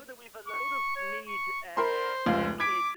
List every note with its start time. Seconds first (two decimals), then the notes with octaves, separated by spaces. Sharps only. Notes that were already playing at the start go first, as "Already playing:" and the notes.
0.48 C#6
0.96 C#5
1.28 C#6
1.77 A#4 C5 B5 C6
2.26 F1 C#2 F5
2.60 D6 G#6 B6 D7